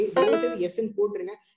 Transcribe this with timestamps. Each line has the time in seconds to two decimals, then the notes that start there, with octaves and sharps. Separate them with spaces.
0.17 C4
0.22 G#4
0.27 C#4
0.33 E4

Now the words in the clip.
தயவு செய்து எஸ்ன்னு போட்டுருங்க.